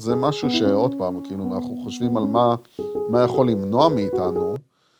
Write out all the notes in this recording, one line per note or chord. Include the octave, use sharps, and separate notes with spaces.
G#4
B3
E4
C#4
B3
B3
G#3
C#4
F#4
G#4
G#4
F#4
F#4
G#4
B4
G#4
B4
B4
F#4
G#4
G#4